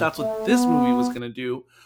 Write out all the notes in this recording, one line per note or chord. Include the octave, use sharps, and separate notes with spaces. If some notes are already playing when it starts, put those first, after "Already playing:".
A3
B3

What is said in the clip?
that's what this movie was going to do.